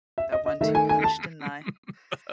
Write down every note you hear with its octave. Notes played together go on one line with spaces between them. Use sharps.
E5
D#5
D#5
D#3 A3 E5
G#5
G#5
A5